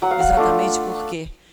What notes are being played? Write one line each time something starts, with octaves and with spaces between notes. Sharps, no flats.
F#3 F#5
F5
F#5
A3 D4 F4